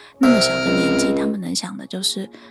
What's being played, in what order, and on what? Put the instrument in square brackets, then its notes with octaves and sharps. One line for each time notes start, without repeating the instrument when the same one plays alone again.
[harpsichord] C2 C3 [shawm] A#4
[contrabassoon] C#2